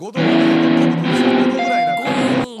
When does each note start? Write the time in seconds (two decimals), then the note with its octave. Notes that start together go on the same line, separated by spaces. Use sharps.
0.17 E3 B3 C#4 D4 E4
1.05 B3 C4 F4 G4
1.59 F5
2.07 G#2 C3 B3